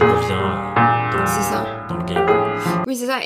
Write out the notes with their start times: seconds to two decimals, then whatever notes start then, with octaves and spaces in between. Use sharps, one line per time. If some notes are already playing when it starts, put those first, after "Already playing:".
0.01 A#2 G#4
0.39 G3
0.76 A#2
1.14 G3
1.52 A2
1.90 F3
2.16 G4
2.27 A2 G#4
2.65 F3